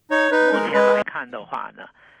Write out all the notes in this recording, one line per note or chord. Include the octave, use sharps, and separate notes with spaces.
D#4 C#5
D#4 B4
G#3 A#4
G#3 B4